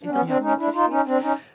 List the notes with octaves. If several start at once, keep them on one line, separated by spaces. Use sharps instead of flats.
D4
B3 C#4
C4 D4
C#4 D#4
D4 E4
D#4 F4
C#4 D#4
C4 D4
C#4 D#4